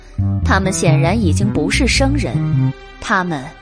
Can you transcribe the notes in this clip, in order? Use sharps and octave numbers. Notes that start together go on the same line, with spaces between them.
G2
E2
E3
C#3
D#1
F#2
B2
C#4
B1
A#1
D#3
C3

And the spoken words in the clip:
他们显然已经不是生人，他们